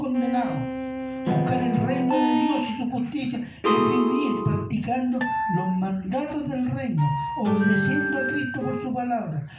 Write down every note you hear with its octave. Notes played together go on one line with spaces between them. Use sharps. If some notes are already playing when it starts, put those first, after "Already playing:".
C4
F3 G#3 B3
C3
D#4 A5
E4 F#4 G#4 A4 C6 D#6
A5
A#5
G#2 G3 A3
G6
G#4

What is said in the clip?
condenado. Buscar el reino de Dios y su justicia es vivir practicando los mandatos del reino, obedeciendo a Cristo por su palabra,